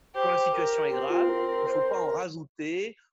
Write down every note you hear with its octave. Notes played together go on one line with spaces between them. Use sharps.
G4 C5
A#4
C4 G4
F4
A#4
A#4
C5
A#4